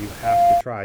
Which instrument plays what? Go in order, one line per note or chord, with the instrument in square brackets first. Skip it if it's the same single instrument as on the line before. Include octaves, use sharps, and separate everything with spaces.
[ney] F5